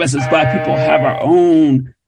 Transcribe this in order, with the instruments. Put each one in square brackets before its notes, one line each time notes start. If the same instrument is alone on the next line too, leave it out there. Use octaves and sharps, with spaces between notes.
[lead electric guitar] D#5 G5